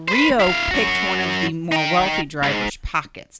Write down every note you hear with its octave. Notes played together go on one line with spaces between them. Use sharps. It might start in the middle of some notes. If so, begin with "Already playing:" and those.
B4 C5
E4 F5
F#2 F#4
D#4 G5
C#2 G#2